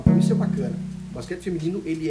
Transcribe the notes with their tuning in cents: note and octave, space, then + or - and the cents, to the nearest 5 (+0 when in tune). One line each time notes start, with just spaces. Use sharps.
D#3 +0 F#3 +0 A3 -10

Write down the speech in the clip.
então isso é bacana. O basquete feminino ele